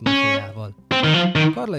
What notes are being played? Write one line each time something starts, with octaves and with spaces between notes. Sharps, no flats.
C#4
C4
D#3
F3
D#3